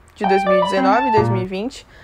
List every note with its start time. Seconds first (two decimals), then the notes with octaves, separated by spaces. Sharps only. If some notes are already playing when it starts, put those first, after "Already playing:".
0.24 G5
0.46 D5
0.62 B5
0.77 C4
0.92 A5
1.17 A#2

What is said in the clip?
de 2019 e 2020.